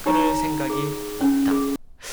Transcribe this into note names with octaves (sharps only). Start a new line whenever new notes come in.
D#4 G4 C#5 A#5
G#4
C#4
G#4